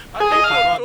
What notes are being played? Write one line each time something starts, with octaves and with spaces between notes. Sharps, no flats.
G#4
D#5
F5